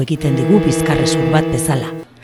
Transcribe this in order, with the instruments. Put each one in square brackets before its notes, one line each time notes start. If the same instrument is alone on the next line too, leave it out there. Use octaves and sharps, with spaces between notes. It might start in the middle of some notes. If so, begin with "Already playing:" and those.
[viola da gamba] D#3 E3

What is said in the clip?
egiten digu bizkarrezur bat bezala.